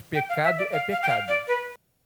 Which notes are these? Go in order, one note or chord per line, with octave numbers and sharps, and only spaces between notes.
G5
F5
E5
D5
F5
F5
G5
F5
D5
B4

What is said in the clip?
pecado é pecado.